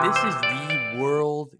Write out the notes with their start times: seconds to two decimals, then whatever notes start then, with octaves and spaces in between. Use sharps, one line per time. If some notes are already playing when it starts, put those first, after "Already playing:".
Already playing: C3 E3
0.16 C5
0.43 D5
0.70 D5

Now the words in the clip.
this is the World